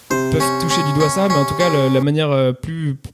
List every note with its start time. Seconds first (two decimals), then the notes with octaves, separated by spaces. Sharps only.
0.10 C3 C5
0.40 C#4
0.70 C#4
1.00 C#4
1.30 C#4
1.60 C#4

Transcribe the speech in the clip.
peuvent toucher du doigt ça, mais en tout cas, la manière plus